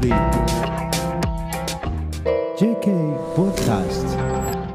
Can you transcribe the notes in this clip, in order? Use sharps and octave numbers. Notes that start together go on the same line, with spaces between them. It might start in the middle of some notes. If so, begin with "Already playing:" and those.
G1 C2 E3 E5 G5 A#5
E3 A#4 C5 D5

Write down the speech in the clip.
League. JK Podcast